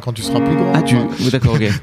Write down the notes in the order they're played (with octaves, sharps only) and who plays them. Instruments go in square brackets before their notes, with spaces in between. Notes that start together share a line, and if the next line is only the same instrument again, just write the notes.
[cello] C#3 A#3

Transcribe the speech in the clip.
quand tu seras plus grand. Ah tu, Enfin, oh, d'accord, ok.